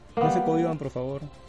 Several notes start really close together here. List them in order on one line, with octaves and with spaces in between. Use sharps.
A#3 B3 G3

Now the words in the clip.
no se cohiban, por favor.